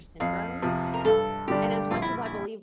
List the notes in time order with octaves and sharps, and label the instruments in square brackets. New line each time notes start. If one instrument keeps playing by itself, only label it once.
[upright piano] F2 [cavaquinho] F5
[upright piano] C3 F3
[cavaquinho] A#4
[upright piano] G2 [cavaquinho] A4
[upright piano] D3 G3 D4 [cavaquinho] G4
[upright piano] A#1 [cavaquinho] F4
[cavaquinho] E4
E4